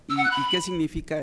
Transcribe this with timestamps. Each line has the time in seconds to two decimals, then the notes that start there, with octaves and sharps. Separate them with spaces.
0.10 E6
0.17 F#5
0.24 F#6
0.31 B5